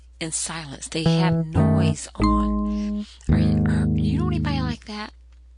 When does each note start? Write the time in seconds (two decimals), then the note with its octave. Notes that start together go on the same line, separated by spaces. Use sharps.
1.06 E3
1.55 F#2 D#3 A3
2.20 A1 G#3 D#4 C6
3.29 D#2 G#2